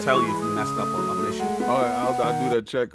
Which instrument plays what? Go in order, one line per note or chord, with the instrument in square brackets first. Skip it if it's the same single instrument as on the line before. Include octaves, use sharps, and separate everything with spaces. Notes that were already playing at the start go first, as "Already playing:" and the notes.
Already playing: [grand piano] G#3
[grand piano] E3 [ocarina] C#6
[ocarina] B5
[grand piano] G#3
[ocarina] D#6
[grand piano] C#3
A3
F#3
A3
[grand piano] G#3 [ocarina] F#5
[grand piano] B3 [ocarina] F#5
[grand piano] B3
B3
D#3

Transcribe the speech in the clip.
tell you if you messed up a, a mission. All right, I'll, I'll do that check.